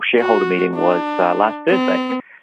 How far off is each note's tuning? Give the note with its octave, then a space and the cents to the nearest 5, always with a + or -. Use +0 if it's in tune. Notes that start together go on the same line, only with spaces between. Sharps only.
F#4 -10
D4 +20
C4 -40